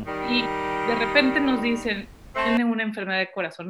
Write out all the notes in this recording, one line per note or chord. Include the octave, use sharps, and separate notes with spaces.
D#3 G3
A3 C4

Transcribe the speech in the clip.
y de repente nos dicen, tiene una enfermedad de corazón.